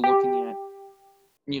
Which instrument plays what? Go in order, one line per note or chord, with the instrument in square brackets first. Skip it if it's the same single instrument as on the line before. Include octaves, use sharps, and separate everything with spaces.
[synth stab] G4